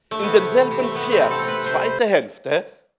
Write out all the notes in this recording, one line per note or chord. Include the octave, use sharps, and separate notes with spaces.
A3
C3 B3
E3
C3
A3
C3 B3
C4
C3
A4
C3
B4
C3 C5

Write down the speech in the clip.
in denselben Versen, zweite Hälfte,